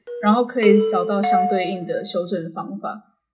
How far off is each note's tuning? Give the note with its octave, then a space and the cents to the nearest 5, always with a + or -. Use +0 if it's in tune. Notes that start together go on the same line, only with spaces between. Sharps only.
B4 -45
A4 +0
F#5 -45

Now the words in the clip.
然后可以找到相对应的修正方法。